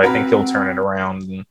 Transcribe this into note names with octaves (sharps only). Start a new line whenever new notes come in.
A#3 C4 F#4 A#4 B4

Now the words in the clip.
I think he'll turn it around.